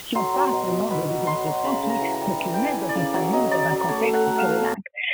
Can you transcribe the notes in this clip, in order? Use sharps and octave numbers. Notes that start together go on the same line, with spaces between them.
F#3 C6
F#3
B2
B2
B2 B5
B2
F#3 C6
F#3
C#3 B5
C#3
A#5
E3
A#5
G3
E3 A#5
E3 G5
G#5
E3
D5
C#3
F#3 C#5
F#3 D#5
F#3 D5
F#3 D5
A3 C#5
A3
F#5
F#3
F5
A3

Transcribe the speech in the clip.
Si on parle seulement de, des nourrissons qui donc naissent dans une famille ou dans un contexte plurilingue,